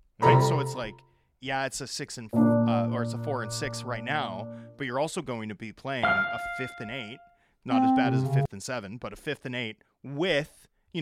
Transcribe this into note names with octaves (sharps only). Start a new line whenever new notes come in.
C3 G3 F4 A4 A#5 B5
A#2 D4
F5 F6
C4
C3
C#3